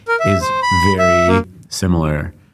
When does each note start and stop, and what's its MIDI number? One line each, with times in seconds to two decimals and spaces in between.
0.08 0.16 70
0.20 0.37 76
0.41 0.60 72
0.63 0.92 83
0.99 1.27 76
1.28 1.38 58